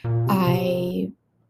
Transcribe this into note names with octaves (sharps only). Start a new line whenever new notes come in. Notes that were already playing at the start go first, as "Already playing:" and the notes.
A#2
C3
C3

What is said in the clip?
I